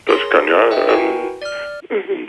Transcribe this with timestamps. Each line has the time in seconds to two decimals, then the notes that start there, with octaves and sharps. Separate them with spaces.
0.07 G#4 A#4 C#5 C6 A6 A#6
0.71 B4 D#5 E5 G5
0.88 E4 F#4 A#4 B4 G5 G#5
1.42 D5 F6